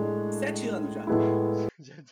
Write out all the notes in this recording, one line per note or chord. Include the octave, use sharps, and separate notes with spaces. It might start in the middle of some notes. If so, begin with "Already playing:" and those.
Already playing: A2 G#3 D4
A2 G#3 B3 E4